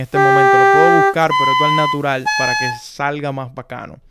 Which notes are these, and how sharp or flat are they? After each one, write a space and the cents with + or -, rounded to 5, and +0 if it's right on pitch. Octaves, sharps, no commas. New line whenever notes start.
G4 +5
B5 +45
G#5 +45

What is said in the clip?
este momento, lo puedo buscar, pero esto al natural para que salga más bacano.